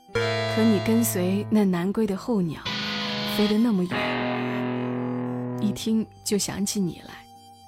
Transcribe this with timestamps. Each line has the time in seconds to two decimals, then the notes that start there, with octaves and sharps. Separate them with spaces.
0.15 A2 A#4 E5 F5
2.66 G#3 B4
3.91 B2 G#4 D#5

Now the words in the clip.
：“可你跟随那南归的候鸟，飞得那么远。”一听就想起你来，